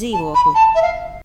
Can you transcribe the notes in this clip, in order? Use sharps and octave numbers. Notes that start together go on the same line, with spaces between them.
A5
B5
A5
E5
F5